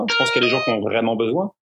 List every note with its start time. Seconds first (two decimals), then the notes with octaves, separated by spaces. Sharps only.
0.10 A#4
0.43 D#5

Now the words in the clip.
Hein. Je pense qu'il y a des gens qui ont vraiment besoin.